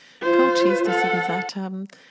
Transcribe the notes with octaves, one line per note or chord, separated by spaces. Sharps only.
F4 C5
A4 F#5